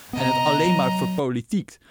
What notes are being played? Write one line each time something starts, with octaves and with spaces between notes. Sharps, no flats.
C3 B3 D#5 A#5
F#3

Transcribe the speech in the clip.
En het alleen maar verpolitiekt.